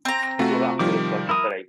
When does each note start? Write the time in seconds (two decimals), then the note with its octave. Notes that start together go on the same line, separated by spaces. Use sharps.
0.05 C4 A#5
0.39 C3 A3 F4 F#4
0.79 D#3 F3 G3 D6
1.29 E4 A#4 D#6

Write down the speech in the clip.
Deixa eu ver uma coisa só peraí.